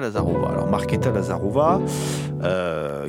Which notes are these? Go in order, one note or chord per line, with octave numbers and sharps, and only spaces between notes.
E1 E2 D3 F#3 B4
B4
D5
B4
F#1 E2 B2 F#3 B3 A4
B4
C#5
C#5
D2 D3 F#3 B3 A4